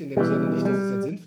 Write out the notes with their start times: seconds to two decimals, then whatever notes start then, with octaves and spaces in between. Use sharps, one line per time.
0.17 B2 E3 G3 G#3
0.65 G3